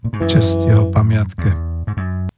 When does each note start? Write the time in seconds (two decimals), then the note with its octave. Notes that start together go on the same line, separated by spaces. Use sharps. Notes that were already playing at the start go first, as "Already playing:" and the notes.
0.04 A#2
0.13 G#2
0.20 F#2 E3
1.38 E2
1.87 G#2
1.97 F#2